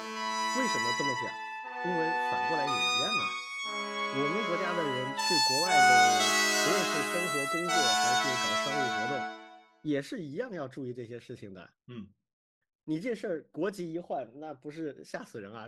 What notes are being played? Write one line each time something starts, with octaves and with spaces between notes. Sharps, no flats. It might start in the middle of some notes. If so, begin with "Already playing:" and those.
Already playing: A3 E4
B5
A5
B3 F#4 A5
D#6
C#6
G#3 C#4 E4
B5
A5
G#3 D#4 F#4 F#5
E5
E5
A3 E4 F#5
E5
F#5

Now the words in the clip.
为什么这么讲？因为反过来也一样啊，我们国家的人去国外的，不论是生活、工作还是搞商务活动，也是一样要注意这些事情的。嗯。你这事儿国籍一换，那不是吓死人啊！